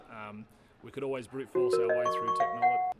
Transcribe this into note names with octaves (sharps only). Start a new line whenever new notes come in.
F#4
A#4
D#5
C#6
C#6
F5
F#5